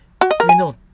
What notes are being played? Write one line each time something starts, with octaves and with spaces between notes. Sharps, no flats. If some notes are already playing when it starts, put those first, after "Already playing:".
F#4
D#5
A#4
G#5